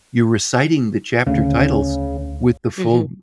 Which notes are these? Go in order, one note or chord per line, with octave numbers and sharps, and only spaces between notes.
D2 C#3